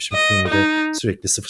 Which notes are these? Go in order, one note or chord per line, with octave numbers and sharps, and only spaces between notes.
D#5
D#4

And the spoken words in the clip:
Şimdi filmde sürekli